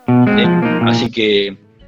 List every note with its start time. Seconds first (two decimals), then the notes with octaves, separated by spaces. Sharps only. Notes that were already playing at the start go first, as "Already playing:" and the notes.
0.08 B2
0.27 G#3 C4
0.44 F3
0.62 A#3 D#4
0.81 A#2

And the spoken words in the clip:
¿sí? Así que.